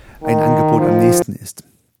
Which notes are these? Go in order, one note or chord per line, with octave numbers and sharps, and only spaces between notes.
D#3
F3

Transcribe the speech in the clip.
ein Angebot am nächsten ist.